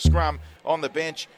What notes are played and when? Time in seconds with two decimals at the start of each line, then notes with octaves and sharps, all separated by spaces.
0.05 D#2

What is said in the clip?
scrum on the bench.